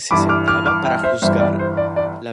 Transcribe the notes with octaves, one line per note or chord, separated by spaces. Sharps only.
G1 G2 E3 B5 D6
D6 F6
D6 F6
D6 F6
E5 G5
C5 E5
G1 G2 E3 C5 E5
D5
C5
D5
D5